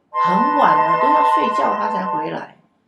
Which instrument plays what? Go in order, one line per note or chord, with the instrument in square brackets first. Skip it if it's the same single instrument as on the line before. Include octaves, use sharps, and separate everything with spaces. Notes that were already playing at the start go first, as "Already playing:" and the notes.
[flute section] B4 D#5 A5 C6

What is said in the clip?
很晚了，都要睡觉他才回来。